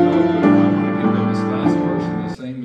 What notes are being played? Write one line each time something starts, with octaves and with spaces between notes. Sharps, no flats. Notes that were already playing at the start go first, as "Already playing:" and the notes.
Already playing: G2 F3 F4
E4
A2 E3 G3 D4
A2 G3
E2 D3 F3